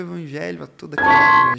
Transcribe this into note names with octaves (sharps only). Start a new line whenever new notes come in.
A5 C6 C#6 G#6 B6